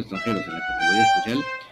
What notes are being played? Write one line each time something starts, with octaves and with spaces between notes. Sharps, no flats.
E5
F#5
G5
C5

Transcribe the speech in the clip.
extranjeros en la categoría especial,